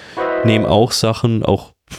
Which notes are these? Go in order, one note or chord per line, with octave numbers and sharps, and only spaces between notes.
E4 F#4 B4 C5 D#5 E5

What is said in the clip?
nehme auch Sachen, auch